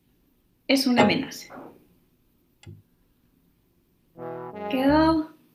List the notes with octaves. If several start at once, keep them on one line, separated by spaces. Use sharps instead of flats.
D2 G#3 C4 A#4 D#6
B2 E3
F#2 G#3
D2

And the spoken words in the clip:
es una amenaza. ¿Quedó